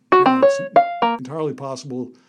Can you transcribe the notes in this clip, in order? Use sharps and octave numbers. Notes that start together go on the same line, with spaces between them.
F#4
C4
C#5
F5
A#3